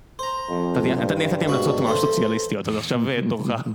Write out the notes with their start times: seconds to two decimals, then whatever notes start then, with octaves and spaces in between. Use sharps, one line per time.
0.19 C5 A#5
0.49 F2
0.96 G2
1.48 G#2 B2 F#4
1.85 E3 A4 C5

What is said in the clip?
נתתי- המלצות ממש סוציאליסטיות, אז עכשיו תורך.